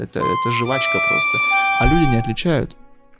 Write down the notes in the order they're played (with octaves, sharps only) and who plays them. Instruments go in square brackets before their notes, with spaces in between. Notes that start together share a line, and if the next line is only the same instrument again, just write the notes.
[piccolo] C6
[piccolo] E5 [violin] D6
[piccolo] G5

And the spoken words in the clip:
это, это жвачка просто, а люди не отличают.